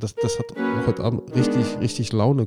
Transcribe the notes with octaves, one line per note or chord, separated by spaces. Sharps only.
A#4
F#3 A#3 C#4 B4
D#3 G#3 B3 D4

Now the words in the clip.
das, das hat heute Abend richtig, richtig Laune